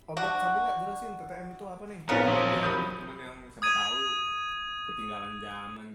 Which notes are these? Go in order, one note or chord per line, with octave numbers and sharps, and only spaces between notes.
D4 F#4
A#1 C#3 B3 C4 A#4 C#5
F3 F#3
B5 D#6 G6
D#6 G#6 D#7